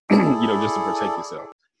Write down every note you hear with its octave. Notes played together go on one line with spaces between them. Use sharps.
E4 G#4 A4 D5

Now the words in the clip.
you know, just to protect yourself.